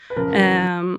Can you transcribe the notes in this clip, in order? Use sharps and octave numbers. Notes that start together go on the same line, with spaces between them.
B4
F#2 C#3 F3 A#4
E3